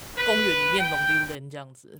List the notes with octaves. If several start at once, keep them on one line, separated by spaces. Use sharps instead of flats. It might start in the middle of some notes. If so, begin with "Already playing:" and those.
B4
G5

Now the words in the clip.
公园里面龙溜人这样子？